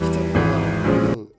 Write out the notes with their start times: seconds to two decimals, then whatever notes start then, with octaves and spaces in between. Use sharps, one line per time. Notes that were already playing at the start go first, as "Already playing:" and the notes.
Already playing: E2 E3 G3
0.35 G#1 G#2 E3
0.84 A#1 A#2 F3 G#3 C#4